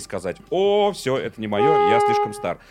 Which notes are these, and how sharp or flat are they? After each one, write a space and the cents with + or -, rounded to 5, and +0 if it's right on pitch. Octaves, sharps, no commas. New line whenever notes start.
G#4 -10